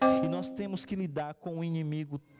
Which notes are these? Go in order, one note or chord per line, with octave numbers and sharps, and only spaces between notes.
C4 C5 D#5 G5 D6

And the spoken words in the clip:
e nós temos que lidar com um inimigo